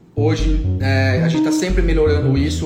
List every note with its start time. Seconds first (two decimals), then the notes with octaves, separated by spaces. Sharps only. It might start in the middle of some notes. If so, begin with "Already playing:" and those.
0.18 A2
0.39 F#1
0.64 F#2
0.81 G2
1.17 E3
1.34 D#4
1.69 F#1
2.06 F2
2.22 C3
2.36 E2